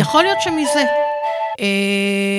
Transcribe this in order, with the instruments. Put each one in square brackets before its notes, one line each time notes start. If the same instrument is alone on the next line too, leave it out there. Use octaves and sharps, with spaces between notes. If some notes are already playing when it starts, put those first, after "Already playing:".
[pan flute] E5 [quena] A5
[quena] A5
G#5
[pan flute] D5 [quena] A5 B5
[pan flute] E5